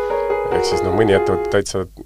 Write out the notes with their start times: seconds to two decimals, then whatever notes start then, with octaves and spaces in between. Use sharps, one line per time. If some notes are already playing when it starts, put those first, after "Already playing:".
Already playing: G#4 B4
0.10 A#4 C#5
0.30 G#4 B4
0.51 F#4 A#4
0.66 F#4
0.72 F4 G#4
0.93 F#4
1.14 F4 G#4